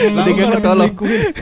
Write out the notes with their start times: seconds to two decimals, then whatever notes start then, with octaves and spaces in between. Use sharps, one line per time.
0.01 G#3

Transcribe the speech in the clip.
Lalu kalau ketolong. diselingkuhin,